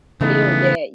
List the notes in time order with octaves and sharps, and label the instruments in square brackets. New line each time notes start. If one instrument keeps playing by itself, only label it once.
[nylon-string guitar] C#3 E3 A3 D#4 [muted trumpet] B3